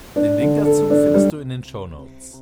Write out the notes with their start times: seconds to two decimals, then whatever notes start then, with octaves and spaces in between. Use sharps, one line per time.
0.16 D4
0.41 D3
0.65 A4
0.90 D4
1.14 G3